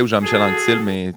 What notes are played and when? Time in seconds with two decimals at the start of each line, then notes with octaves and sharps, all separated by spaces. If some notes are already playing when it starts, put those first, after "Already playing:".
0.23 F#4 G#4 A4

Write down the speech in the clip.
ou Jean-Michel Anctil, mais